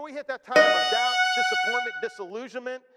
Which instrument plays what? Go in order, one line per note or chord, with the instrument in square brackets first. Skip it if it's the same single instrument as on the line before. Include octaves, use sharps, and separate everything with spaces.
[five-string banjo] D#5 [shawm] F#5